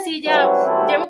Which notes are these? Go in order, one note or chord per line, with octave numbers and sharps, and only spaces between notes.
E3 F#3 G3 A3 C4 C#4
C2 C3 C4 E4 F#4 A4